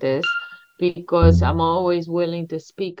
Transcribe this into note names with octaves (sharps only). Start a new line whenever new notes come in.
F6
F2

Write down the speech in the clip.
this because I'm always willing to speak